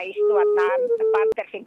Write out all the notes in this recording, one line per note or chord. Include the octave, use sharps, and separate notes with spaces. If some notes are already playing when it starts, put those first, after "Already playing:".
G#4
C5
B4
A#4
A4